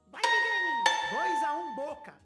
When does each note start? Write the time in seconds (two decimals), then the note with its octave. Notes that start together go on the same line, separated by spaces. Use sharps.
0.24 A#5
0.86 A5